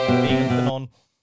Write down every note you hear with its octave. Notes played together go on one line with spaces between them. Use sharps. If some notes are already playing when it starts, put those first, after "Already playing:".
Already playing: G4 C5 E5 G5
B2
C3
B2